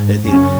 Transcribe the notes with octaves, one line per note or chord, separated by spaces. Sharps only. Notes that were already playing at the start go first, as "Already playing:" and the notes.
Already playing: G#2
F#2 C#3 C#4